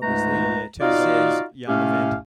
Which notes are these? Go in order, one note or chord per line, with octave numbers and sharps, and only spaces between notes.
C#2 G#2 G#3 A3 B4 A#5
D#4 F4 F#4 D5 D#5 F5
A2 C3 A3 C#4 G4 F5